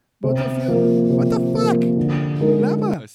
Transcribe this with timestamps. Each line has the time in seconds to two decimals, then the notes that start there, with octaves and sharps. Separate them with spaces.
0.23 C3
0.68 F3 A#3
1.10 C3
1.54 F3 A#3
1.97 D3
2.41 G#3 D#4 A#4